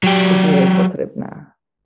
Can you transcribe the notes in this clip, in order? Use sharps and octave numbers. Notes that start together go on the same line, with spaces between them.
F#3 G4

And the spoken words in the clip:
už nie je potrebná.